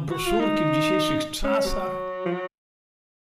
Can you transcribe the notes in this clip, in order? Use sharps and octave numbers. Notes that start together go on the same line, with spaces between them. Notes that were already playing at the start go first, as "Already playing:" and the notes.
F#4
F4
D#4
C#4
F#3
F3
F#3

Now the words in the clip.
broszurki w dzisiejszych czasach